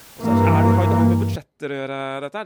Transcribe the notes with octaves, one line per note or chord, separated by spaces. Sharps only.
G2 E3 A#3